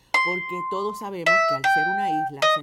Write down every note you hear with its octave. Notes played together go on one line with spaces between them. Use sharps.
C6
E5
G5
D#5